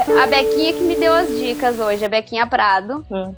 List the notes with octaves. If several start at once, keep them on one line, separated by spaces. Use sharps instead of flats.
D4 A4